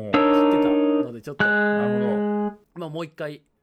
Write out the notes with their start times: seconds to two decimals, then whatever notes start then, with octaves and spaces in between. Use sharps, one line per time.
0.14 D4 D#4 A#4 C#5 E6
1.40 G#3 F#6